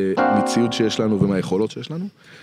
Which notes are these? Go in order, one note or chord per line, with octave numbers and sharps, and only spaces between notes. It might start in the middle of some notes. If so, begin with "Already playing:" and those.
A#3 C4 D4 F#4 F5 G5